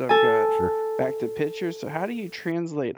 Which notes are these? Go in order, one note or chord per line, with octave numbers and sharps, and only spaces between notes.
A4 G#5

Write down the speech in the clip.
I've got Sure. back to pictures. So how do you translate